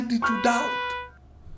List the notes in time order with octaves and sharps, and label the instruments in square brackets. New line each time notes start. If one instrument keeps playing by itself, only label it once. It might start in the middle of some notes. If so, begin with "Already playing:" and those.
[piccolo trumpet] B4 [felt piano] C#6 F6 G6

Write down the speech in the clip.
did you doubt?